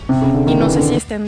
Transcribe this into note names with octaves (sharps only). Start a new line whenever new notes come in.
C3
C#3
D3
D#3
E3
D3